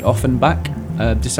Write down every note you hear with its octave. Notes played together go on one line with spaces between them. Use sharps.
G#2
D1
F#3
E2
D3
A3
E3
C#2